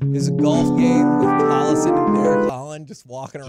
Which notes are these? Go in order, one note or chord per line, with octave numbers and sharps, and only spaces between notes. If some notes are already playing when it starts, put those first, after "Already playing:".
C#3
F3
D4
B3
B3
D4
G4
A4
D#4
F4
G#3
B4